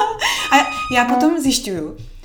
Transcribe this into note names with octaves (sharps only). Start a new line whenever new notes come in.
D#6
B3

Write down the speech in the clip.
a já potom zjišťuju,